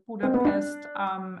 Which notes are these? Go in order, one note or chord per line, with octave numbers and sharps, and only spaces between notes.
C4
B3
D4